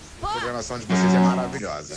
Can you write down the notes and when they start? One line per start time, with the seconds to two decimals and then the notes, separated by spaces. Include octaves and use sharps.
0.90 F#2